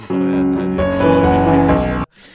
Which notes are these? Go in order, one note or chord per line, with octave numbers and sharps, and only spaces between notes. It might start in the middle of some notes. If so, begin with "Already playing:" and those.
C#3 F#3
C#2
C#3 F#3
F#1 C#5
F#2 E3 B4
F#1 F#5
F#2 E3
B1